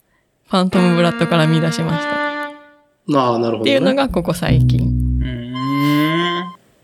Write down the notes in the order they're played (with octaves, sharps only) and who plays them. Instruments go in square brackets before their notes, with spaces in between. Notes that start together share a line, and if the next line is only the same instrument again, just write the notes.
[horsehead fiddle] A#3
D4
[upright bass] F3
B1
[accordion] C6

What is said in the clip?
ファントムブラッドから見出しました。っああ、なるほど、ね。ていうのがここ最近。うーん。